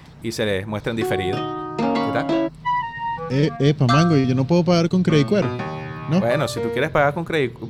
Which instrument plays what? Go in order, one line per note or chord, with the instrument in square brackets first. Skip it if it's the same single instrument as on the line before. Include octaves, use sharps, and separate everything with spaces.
[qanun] F#4
D#4 D#5
A#3 C#4
F5 B5 C#6
E4 C#5
[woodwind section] B5
A#5
E3
F#3
A#3
[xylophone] F5 D6 E6 G6
[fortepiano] A2
B2
D#2
D5
A#3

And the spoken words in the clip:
y se les muestra en diferido. ¿Qué tal? Eh, epa, mango, yo no puedo pagar con Credicuero. ¿No? Bueno, si tú quieres pagar con Credit,